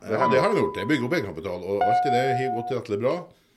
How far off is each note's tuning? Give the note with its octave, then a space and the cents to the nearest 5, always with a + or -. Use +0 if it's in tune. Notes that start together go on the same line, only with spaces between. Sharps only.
B5 +15
F#5 -35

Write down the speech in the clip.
Det, har de gjort. De bygger opp egenkapital. Og alt det der har gått rettelig bra.